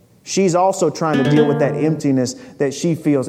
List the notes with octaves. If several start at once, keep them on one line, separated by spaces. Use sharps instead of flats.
B3
D3
A#3